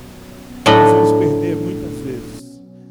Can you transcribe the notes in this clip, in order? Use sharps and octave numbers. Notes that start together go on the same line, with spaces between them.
A2 F#3 D4 D#5 B5